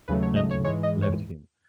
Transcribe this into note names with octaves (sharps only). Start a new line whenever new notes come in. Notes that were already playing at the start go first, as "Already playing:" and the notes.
D#2 C#3 F#3 A3 B4
C#5
D#5
C#5
G#2 E3 G#3 C#5
D#5
C#5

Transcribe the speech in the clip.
and left him.